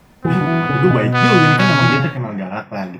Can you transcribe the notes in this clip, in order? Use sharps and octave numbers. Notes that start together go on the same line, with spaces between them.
E3 B3
F#3
D3
E3
C#3
C#3
B2
B3
C#4
E3
D3
C#3